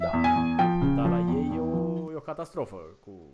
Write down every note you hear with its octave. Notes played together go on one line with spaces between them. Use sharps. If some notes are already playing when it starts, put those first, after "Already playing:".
Already playing: E5
E2
G#5
E2
F3 G5
C#3
F3
E2
E2
F3